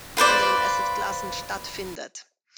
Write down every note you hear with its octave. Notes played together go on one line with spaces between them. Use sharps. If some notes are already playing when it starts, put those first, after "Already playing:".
F4 B4 C5 D5